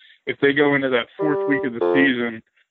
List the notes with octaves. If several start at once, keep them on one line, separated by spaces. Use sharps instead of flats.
G3
F2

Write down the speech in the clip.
if they go into that fourth week of the season